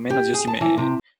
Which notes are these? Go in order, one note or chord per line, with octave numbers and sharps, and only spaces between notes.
G4
G#4
A5
E3
C3